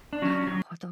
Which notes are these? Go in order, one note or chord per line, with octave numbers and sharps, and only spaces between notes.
D4
F#3 C#4
F#3